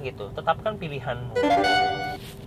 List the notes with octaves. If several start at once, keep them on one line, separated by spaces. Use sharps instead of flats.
B4
D4
F5
G4
F#5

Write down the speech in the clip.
gitu. Tetapkan pilihanmu gitu